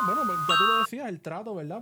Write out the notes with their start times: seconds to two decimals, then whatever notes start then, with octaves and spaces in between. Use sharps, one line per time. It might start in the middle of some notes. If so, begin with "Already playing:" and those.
Already playing: C6 D#6 F#6
0.49 C#6 E6 G6 F7